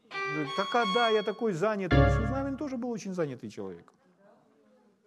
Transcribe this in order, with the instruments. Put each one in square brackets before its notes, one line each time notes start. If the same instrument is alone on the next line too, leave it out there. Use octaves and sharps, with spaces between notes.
[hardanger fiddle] G4
C#6
C#6
[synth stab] C2 G#2 C#3 C#5 D5 F5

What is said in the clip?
Так, а да, я такой занятый. Иисус Навин тоже был очень занятый человек.